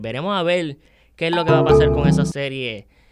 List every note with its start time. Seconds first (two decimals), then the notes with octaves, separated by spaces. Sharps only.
1.33 A5
1.48 C#3 F4 A#4 E5
1.69 C#2 B2 A4 G#5
2.04 D#3 F#3 C4